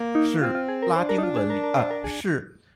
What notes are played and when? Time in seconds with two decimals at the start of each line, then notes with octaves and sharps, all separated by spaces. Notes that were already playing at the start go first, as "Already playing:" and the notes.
Already playing: A#3
0.15 D#4
0.41 C4 F4
0.55 F4
0.68 G#4
0.82 A#4
0.96 D4 C5
1.09 A#4
1.18 D#4
1.23 F4
1.36 G#4
1.50 A#4
1.63 A#4
1.77 C5
1.91 A#4
2.04 G#4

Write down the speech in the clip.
是拉丁文里啊，是